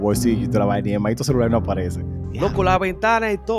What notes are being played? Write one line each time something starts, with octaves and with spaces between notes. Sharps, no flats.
C2 A#2 G3 B3
F1 F2 D3
E1 E2 C3